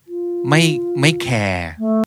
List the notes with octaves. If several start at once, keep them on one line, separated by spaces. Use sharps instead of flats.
F4
A3